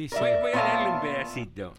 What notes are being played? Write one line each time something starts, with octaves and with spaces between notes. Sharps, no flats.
A#4 D5 E5
A#2 B3 C#5 E5 F5 A5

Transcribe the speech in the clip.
Voy, voy a leerle un pedacito.